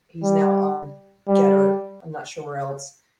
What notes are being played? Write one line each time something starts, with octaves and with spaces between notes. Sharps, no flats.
G3
G3